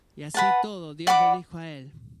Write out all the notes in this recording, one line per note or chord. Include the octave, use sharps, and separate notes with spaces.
B4 F#5 A5
D5 F#5 B5 D6